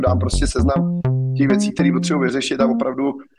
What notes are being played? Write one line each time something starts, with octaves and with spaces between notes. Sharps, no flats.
F#2
F#1
E2
F3
C3
G#3
F3
A#3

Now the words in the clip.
dám prostě seznam těch věcí, které potřebuji vyřešit a opravdu